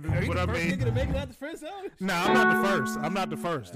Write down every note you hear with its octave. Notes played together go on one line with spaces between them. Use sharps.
G1 G#2 D3 F3
F2 B2
F#3
A#1 G#2 B2
C#2 F#2 C4
A3 F#4